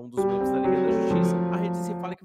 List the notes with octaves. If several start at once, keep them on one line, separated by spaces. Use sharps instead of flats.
G3
C4
F#3
A3
F3